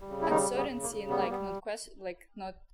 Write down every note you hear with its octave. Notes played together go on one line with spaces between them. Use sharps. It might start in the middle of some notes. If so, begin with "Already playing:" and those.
Already playing: G3
C#3
E4
D#3 G3 D#4
C#3
B3
C#3
A#3
C#3
G3 B3
A#3
G3 B3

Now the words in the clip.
uncertainty and like not question, like not